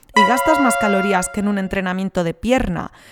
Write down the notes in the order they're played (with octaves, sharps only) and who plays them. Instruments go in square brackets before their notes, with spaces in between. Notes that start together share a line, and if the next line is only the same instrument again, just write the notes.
[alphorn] C#5 [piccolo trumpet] F5 [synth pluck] B5